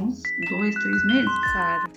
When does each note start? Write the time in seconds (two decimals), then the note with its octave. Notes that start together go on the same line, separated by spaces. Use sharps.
0.25 B6
0.43 E7
0.59 E7
0.76 F#6
0.93 F#6
1.09 G7
1.27 C6
1.43 A6
1.60 C6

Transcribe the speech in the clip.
uns dois, três meses. Cara.